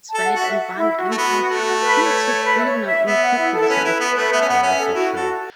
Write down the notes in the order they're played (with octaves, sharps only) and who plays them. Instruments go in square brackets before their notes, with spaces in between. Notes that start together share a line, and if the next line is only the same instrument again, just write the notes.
[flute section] A5
[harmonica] A4 [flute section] E5
[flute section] F#5
[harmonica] F#4 [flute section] E5
[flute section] E4
F#4
[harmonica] A3
B3
A3
[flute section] B4
C#5
C#5
B4
E5
C#5
E5
[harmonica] B3 [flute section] E5
[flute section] F#5
E4
A4
[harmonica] E4
[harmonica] C#4 [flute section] B4
[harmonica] E4
B3
[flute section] B4
[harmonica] A3
[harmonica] B3 [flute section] E5
[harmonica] C#4
[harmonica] B3 [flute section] F#5
[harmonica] C#4 [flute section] E5
[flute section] A4
[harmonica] E4 [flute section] F#4
[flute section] F#4 [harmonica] A4